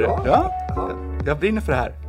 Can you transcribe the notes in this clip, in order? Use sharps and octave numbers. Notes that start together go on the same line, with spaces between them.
F5
F#5
C#4 F#4 A#4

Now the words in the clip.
Ja. Ja. Ja. Jag brinner för det här.